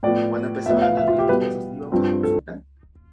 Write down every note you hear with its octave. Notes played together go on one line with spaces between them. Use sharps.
A2 F3 B3 D5
A2 F3 B3 E5
F5
E5
F4
G4
B2 G3 B3 B4
G2 F3 C4
A4